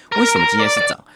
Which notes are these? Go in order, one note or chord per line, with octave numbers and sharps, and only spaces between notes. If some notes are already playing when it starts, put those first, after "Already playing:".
A#4
A#4
D5
D5